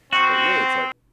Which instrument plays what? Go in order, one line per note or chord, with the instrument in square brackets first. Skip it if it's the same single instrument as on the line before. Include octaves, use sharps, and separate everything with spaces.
[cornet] C4 [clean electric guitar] F#4